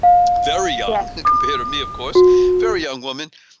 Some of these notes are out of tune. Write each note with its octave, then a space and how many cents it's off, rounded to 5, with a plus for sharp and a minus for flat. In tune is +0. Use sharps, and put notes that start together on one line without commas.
F5 +25
D6 +45
F#4 -30